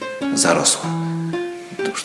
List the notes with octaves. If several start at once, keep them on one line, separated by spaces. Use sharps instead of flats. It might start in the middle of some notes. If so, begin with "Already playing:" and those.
C5
C#4
E3
F4
G4